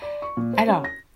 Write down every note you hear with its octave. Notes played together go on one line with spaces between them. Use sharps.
D5
C#6
A#2
C5
C#4
A#6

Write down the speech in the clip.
Alors,